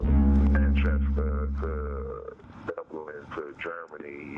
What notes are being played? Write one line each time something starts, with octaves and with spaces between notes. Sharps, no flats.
C#2 A3